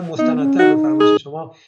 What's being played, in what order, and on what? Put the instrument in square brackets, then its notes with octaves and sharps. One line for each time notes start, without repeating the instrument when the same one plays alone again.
[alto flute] B3 [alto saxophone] D#4
[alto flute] C#4
[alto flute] D#4 [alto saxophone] F#4
[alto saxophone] G#4